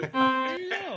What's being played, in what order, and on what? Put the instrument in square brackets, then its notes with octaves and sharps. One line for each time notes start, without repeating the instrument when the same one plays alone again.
[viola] C4